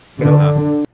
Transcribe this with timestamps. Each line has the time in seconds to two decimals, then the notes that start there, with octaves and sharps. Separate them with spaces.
0.20 D3